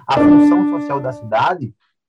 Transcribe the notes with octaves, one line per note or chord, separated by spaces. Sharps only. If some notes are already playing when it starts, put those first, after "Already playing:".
D4